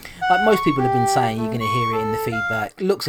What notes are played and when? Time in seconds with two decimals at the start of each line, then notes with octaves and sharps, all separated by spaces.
0.22 F#5
0.50 C#6
0.78 G4
1.37 A3
1.61 C#6
1.92 A4
2.32 F5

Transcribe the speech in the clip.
like most people have been saying, you're going to hear it in the feedback, looks